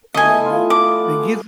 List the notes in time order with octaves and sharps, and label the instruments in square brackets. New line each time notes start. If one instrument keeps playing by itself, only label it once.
[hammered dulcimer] A3 B3 E4 [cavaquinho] D#5 G#5
[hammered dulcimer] F4
[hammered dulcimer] A4 [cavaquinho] D6
[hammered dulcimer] F#5
G#4